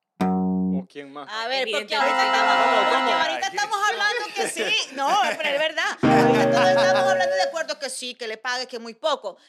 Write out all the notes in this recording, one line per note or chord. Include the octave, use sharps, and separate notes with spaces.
F#2
C4 F5 A#5 B5 E6 F#6
C3 D#3 A#3
C#5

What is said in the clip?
¿O quién más? A ver, porque ahorita estamos, no. ¿Cómo, porque cómo? ahorita estamos hablando que sí. No, pero es verdad. Ahorita todos estamos hablando de acuerdo que sí, que le pague, que muy poco.